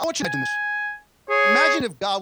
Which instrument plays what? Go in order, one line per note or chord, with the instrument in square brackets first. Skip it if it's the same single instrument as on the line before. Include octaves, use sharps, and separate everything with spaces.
[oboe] G#5
[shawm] G#4 [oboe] C#5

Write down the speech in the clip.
I want you to imagine this. Imagine if God